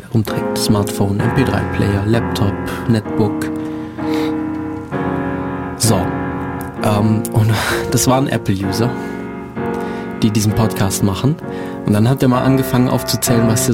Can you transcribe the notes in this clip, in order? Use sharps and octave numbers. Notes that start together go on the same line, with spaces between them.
A#2 G#3 C4 F4 A#4
F1 F2 C#3 F#3
F1 F2 C#3 F#3
F#1 F#2 D#3 A#3 D#4
F#1 F#2 D#3 A#3 D#4
F1 D#2 C#3 F#3 C#4
F1 D#2 C#3 F#3 C#4
A#2 F3 A#3 F4 A#4
A#2 F3 A#3 F4 A#4
C#2 C#3 F#3 A#3
C#2 C#3 F#3 A#3
C#3 F#3 A#3 C#4
C#3 F#3 A#3 C#4
C2 C3 F#3
C2 C3 F#3